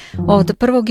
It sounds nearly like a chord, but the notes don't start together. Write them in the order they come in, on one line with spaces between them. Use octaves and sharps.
F#2 F3 E3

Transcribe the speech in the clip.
Od 1.